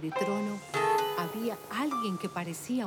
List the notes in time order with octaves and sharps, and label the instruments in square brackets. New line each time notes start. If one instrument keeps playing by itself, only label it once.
[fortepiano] C5 G5
[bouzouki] D#3 A3 A4 [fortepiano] G#4
[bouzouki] B4
[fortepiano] D6